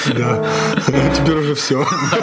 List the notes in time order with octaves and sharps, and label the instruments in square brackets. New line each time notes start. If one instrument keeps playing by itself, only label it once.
[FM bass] D#3 [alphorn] A3
[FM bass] B1 [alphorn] G#2 [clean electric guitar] C#3 E3 C#4